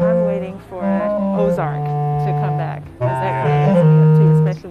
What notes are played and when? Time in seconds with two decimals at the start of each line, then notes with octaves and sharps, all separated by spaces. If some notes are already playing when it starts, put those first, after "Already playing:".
Already playing: F3
0.81 G3
0.99 G#3
1.18 G3
1.37 F3
1.56 D3
3.01 B2
3.06 C3
3.44 D3
3.67 G3
3.74 F3
3.81 D#3